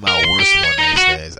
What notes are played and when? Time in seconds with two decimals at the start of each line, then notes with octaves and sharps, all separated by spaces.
0.08 A#4
0.25 C6
0.40 G4
0.64 C#5
0.79 D#4
0.98 F#4